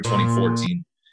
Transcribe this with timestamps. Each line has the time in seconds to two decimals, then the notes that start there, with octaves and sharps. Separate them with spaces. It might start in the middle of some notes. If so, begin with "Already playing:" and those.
0.05 A#2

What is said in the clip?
2014.